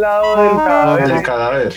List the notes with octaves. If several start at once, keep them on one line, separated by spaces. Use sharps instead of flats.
B5
G#3
D#4
D4
D3
C#3
E3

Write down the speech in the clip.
lado del cadáver. Del en- cadáver.